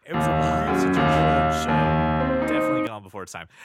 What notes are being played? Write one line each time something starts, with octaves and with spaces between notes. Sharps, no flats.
D#2
F#2
D#2
D#2
C4
D#4